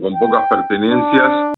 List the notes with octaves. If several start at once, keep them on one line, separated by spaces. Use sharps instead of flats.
G5
D4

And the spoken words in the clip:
pocas pertenencias.